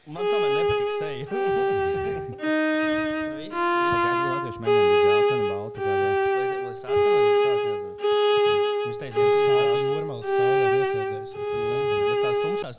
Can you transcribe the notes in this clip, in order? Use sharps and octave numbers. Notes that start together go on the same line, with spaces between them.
G#4
G4
D#4
F4
G#4
G4
G#4
G#4
G#4
G4
G#4